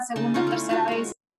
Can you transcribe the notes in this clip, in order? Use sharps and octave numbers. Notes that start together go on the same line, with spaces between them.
C#3 D#4 A5
C#4 D#4 F4 C#5
A3 E4
D#4 F4 F#4
G#3 F#4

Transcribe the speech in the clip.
segunda, tercera vez